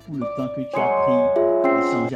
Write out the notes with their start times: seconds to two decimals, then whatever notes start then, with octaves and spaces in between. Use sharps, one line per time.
0.21 D5
0.74 F#3 G#3 G#4 C#5 C6 C#7
1.36 F4 G#4 E5
1.64 C4 C#4 F4 C7